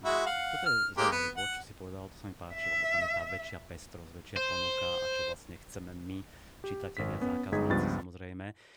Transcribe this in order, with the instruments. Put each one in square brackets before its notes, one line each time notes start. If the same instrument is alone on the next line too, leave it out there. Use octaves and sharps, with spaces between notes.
[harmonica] G#3 E4 F#4
F5 F#5
F6
G#3 A#3 G4
B3
F#5
[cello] E5
[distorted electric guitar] C5
[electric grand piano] G4
G#1 B6
B3 C#4
G1 G#3 D#4 G#4 G#6 B6
C#2 G2 F3 B3 A6